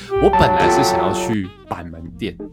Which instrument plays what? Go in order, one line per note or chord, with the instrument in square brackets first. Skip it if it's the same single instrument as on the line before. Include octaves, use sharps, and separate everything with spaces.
[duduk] G4
[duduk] F#3 [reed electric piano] A5
[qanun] F4 G4 A4